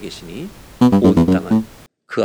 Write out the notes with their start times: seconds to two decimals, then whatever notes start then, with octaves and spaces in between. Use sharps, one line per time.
0.81 B2
0.92 G2
1.04 F#2
1.16 E2
1.28 F#2
1.51 A2